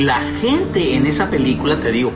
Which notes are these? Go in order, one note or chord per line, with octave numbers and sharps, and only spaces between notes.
D3 G3 D4
G2 D#3 A3
D#2 D#3 A3 D4
G2 D#3 A3 D4
A2 F#3 C4 D#4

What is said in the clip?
la gente en esa película, te digo